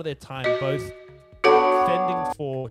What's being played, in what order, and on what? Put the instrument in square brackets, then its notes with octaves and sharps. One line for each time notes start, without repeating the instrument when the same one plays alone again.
[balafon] F#4 D#5
[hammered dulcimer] B3 D4 C#5 [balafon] F#4 A4 F#5